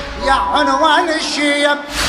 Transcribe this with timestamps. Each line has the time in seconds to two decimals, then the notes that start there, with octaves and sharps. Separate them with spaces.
0.20 F#4 B5
0.53 C#5
0.85 F#4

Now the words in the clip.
يا عنوان الشيب